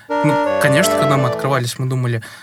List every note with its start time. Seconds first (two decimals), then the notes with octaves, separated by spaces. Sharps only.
0.10 D4 A#4
0.28 A#4
0.46 G2 C#5
0.63 D5
0.81 A3 E5
0.92 D5
0.99 E5
1.17 E3 D5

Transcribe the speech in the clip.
ну, конечно, когда мы открывались, мы думали,